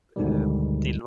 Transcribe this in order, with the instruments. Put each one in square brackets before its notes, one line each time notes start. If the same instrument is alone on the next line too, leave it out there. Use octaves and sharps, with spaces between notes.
[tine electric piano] D2 G#2 B2 D3 D#3 G3